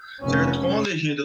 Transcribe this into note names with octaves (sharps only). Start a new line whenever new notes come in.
F1 C#4